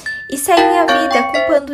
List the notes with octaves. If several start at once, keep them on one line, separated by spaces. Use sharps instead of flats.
A6
E4 F#4 A#4 F5 G5 A5
C4 C#5 F5 C#6 G6 A6
G5 C#6 C#7
C5 E5 B6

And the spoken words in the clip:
e seguem a vida culpando